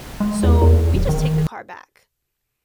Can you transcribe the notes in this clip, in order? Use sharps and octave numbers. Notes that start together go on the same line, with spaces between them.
G#3
E2
E2
D1
D#3